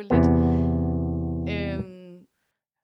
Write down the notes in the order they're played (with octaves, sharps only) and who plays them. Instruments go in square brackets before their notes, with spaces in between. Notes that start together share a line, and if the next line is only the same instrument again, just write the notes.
[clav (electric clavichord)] E2 C3 B3